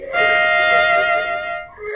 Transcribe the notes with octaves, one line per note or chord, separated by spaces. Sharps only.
D#5 F5